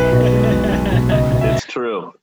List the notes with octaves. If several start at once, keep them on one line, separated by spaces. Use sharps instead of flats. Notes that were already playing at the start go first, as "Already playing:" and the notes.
Already playing: B1 B4
B2
G#3
B1
B1
B2
C#2 D#5
B2
E5